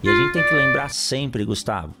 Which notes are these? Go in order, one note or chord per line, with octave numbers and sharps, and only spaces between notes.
F4
D5